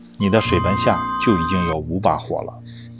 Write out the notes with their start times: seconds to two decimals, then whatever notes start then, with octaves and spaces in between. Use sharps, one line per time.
0.20 C6
0.35 D#6 G6 C7
0.49 C6
0.64 D#6 G6 C7
0.79 C6
0.93 D#6 G6 C7
1.09 C6
1.23 D#6 G6 C7
1.38 C6
1.52 D#6 G6 C#7 G7